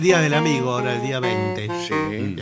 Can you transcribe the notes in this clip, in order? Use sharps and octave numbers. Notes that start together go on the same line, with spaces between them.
C4
A#3
G#3
F#3
F3
D#3